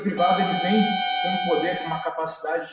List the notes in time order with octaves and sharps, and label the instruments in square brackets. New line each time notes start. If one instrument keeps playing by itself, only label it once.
[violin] F#5 G5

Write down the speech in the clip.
privado ele vem com um poder, com uma capacidade